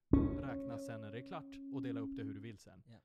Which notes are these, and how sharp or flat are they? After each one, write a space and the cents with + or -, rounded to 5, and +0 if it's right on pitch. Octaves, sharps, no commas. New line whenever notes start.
C#4 -15